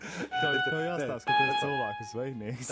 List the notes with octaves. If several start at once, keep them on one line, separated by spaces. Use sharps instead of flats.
F#5
G#5